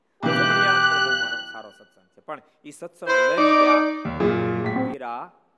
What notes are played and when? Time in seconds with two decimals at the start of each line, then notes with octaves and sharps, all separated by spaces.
0.23 B1 E3 G4 F#6
3.07 E4 B4 C5
3.38 D#4 D5
4.05 D#2
4.20 F#2 A#2 G#4
4.64 A2 B6
4.76 C4